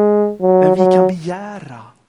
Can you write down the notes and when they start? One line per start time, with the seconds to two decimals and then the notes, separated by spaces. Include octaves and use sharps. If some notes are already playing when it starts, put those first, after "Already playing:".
Already playing: G#3
0.42 F#3
0.76 F#3